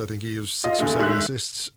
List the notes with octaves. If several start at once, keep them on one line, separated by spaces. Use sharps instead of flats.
F4 D#5
E2 D3 A3
D#3 G#3 E5 F#6